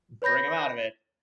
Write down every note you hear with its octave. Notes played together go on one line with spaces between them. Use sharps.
B4 C#5 B5 G6 A#6